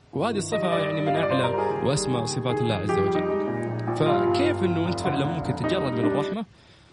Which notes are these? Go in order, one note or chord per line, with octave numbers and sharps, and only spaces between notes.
G1
D#3
G2 D#5
D#5
G2 D5
G3
F5
G1 D#5
D5
G3 C5
A#4
G3
G#4
D#2
G3
D#2
D#2
D#3 G#4
F2
F2 G4
G3
D#4
G#3
A#2
A#1
A#1
G2 F4
G1
G1
G1
F1
D3
F1
F1
G3 D#4
G3
G3 D4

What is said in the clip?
وهذه الصفة يعني من أعلى وأسمى صفات الله عز وجل. فكيف أنه أنت فعلا ممكن تتجرد من الرحمة؟